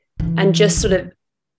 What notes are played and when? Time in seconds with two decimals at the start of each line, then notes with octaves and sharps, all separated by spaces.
0.20 E3
0.77 E3
0.86 F3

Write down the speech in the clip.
and just sort of